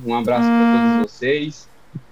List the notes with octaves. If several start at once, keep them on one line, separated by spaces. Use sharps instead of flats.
A#3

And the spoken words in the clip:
Um abraço para todos vocês.